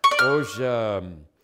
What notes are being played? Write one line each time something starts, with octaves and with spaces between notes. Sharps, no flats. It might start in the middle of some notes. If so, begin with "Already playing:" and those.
C#6
D5
F6